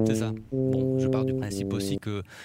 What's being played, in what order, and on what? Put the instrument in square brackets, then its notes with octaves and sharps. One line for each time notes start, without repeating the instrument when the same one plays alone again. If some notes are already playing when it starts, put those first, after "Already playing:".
Already playing: [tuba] A2
C3
G2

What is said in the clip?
C'est ça. Bon, je pars du principe aussi que